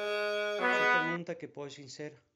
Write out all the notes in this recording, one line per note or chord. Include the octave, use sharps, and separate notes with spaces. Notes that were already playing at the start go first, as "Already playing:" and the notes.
Already playing: G#3
F#3 B3
G#3